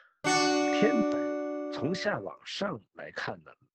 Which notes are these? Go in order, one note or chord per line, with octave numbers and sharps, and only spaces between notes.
D4 F#4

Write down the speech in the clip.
天在。从下往上来看的